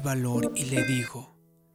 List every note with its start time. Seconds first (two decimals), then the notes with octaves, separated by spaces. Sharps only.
0.34 A#3 D4
0.76 C4 D#4 G6 C7 D#7